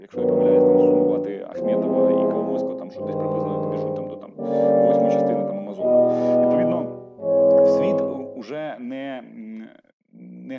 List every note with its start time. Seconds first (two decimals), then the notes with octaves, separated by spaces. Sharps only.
0.15 G2 D#3 F#3 B3 D4 A#4
1.56 E2 C3 F3 G#3 C4 C5
2.97 G2 D#3 G#3 C5
4.38 D3 G3 A#3 C#4 D5
5.79 E2 B2 G3 D#5
7.20 G#2 E3 G#3 C4 C#5